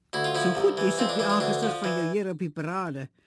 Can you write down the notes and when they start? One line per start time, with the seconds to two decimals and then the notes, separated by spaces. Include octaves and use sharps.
0.13 D2 E4
0.24 F4
0.35 F3 E4
0.55 C2
0.77 E3
0.98 F2 C4
1.09 D4
1.19 E3 D4
1.30 D4
1.40 D2 D4
1.63 F3
1.84 E3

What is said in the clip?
So goed jy soek die aangesig van jou Here op die parade